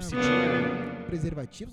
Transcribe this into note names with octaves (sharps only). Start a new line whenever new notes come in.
F2 C#3 F#3 A#3 B3 D4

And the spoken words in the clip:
se tinha. Preservativos,